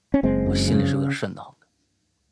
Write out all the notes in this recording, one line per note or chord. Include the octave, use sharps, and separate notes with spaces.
C#4
F#1 G#3 C4
F#2
C#3